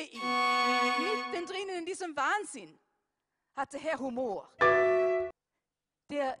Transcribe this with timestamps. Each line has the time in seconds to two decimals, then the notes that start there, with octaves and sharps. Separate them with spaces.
0.21 B3 C#6
4.61 F#4 B4 E5 D6 A6